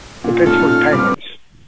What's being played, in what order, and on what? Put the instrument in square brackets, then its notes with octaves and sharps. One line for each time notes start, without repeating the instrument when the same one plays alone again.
[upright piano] A#2
[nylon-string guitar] C#4 D#4 A4 [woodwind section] F6
[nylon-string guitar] D3 G3 [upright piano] C4 B4 D6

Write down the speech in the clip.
the Pittsburgh Penguins